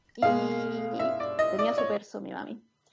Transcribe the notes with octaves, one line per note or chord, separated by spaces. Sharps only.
B2 G#3 F5
E5
D5
D#5
D5
C#5